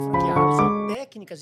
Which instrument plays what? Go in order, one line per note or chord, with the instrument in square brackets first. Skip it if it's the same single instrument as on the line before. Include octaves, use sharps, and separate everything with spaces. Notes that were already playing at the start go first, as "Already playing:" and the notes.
Already playing: [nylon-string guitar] C#3
[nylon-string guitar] F3 [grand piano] B5
[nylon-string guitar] D3 [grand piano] C#6
[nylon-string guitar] G#3 [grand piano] D6